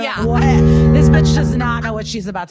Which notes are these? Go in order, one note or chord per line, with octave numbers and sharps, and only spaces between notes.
A#1 D#2